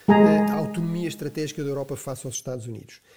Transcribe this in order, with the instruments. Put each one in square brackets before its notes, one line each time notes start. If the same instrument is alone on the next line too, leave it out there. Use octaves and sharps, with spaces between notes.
[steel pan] G#3 G#4 G#5 A#5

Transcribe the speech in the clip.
eh, a autonomia estratégica da Europa face aos Estados Unidos.